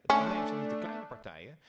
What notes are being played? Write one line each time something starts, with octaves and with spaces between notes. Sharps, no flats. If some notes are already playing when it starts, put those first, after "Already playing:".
A3 C#4 D4